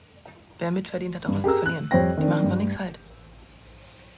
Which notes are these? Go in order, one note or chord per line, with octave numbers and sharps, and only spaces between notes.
G2
G4 G#4 A#4 A#5 E6
F#6
F2 G3 C5 C#5 G5 A#6
D#3 C4 D4
G2